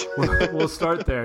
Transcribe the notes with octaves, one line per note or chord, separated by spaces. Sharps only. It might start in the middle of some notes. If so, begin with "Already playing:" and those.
Already playing: F#4 A#4 C#5
F#6
G#6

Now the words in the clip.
we'll, we'll start there.